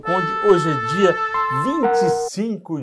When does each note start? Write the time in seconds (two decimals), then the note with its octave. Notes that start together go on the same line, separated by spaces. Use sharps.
0.06 A4
1.34 C6
1.83 A#4 F#5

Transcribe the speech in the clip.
Conde. Hoje é dia 25